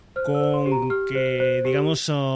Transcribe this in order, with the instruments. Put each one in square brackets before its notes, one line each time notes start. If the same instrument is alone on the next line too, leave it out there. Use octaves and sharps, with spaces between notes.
[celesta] C5 F6
E6
C5
C6
G4
A#5
G4 F6
C5
C5
G4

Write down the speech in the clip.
con que digamos